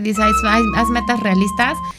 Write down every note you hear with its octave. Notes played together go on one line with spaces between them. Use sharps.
C2 E6
C2 D#6
G#3 C#6
A3 C6
D2
F3